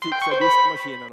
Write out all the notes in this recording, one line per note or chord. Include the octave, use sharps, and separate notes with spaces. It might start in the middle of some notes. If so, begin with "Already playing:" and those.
C6
G5
C#6
C5
B5